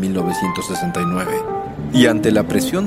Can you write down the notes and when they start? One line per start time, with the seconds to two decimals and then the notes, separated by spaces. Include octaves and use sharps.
0.19 G4
0.31 A5
0.44 C6
0.75 G5
0.97 D#6
1.27 A4
1.48 G4
1.66 C#2
1.79 D2
1.95 D#4
2.23 E2
2.49 C4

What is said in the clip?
1969, y ante la presión